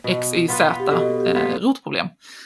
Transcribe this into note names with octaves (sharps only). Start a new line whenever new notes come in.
B2
B3 F4 B4
G4
B2 A4
G4
B3 F4 B4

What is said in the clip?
XYZ eh, rotproblem.